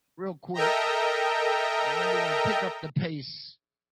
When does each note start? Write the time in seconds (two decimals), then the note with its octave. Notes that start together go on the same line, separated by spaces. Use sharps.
0.54 A4 A#4 D#5 E5 G5 A#5